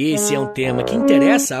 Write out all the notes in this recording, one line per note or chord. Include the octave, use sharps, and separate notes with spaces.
G#3
B1
C#4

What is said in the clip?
esse é um tema que interessa